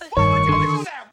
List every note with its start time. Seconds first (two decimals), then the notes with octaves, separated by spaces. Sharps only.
0.17 F1 G2 D#3 C#5 C#6
0.49 D3 C6